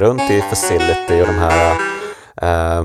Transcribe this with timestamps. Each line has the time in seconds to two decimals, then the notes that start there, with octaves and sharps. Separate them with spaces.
0.18 C#4
0.40 G2
0.62 F#3
0.80 F#4
1.08 F#3
1.23 G#2
1.50 E3
1.79 G3
2.01 G#3